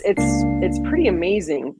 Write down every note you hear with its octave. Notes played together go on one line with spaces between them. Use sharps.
C#2 A#3 D4 C7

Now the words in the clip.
it's it's pretty amazing.